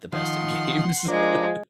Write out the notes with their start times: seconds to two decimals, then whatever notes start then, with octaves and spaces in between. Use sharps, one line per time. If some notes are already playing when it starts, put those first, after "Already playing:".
0.13 D#3 F3 F#5 C6
1.08 F3 G#3 D4 A#4